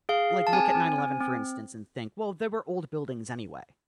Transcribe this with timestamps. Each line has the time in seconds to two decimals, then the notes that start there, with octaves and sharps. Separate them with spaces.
0.09 G#4 F5
0.31 G#4
0.47 A5
0.53 C4 G#5
0.75 C4
0.98 C4
1.21 C4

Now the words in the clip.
like look at 9/11 for instance and think, well, there were old buildings anyway,